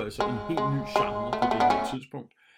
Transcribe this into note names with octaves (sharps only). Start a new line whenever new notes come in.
G#3
G#3
G#3
A3
B3
A3
B3 D4
A3 C#4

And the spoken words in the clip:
altså en helt ny genre på det her tidspunkt,